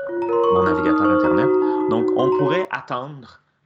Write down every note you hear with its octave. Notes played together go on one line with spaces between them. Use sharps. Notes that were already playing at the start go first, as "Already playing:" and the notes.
Already playing: C#5 F#6
F4
A#5
A#4 C6
A#4 C#6
D#6
D#4 F6
F6
D#4 D#6
D#6
C5 C#6
F#4 A#5
F#4
D#4
F#4
F#4
F#4 C6
A#5
C#5
C6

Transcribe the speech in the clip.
mon navigateur Internet. Donc, on pourrait attendre